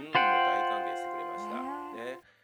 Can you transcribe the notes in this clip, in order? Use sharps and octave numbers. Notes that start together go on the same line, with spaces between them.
F4 C5 F#5 G5